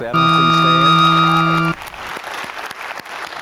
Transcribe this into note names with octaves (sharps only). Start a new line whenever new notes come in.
E3 D6 D#6 F6